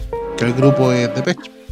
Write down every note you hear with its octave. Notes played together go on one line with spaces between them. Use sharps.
E3 G3 C#4 E4 A#4
D5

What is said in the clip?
que el grupo es de pecho.